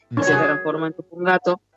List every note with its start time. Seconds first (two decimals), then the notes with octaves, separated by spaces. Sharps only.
0.17 C#4
0.22 C#5
0.27 F#4
0.32 G#4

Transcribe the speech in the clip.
y se transforma en Tupungato.